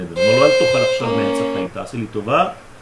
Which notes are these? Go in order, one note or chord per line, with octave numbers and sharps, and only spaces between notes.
C5
A#3 C#4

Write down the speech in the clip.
הוא אומר לו, אל תאכל עכשיו מעץ החיים, תעשה לי טובה,